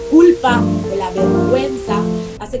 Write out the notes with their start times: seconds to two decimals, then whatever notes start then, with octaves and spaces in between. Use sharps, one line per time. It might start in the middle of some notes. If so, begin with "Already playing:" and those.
Already playing: A#4
0.48 G2 F3 A3
0.84 A4
1.17 G2 F3 A#3 G4
1.35 F4
1.53 G4
1.87 F3 A3 A4